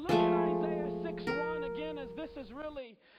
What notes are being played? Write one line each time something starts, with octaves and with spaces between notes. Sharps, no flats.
F3 G#3 A3 G#5
A#4